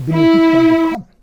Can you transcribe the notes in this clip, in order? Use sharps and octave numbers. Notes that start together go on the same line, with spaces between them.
E4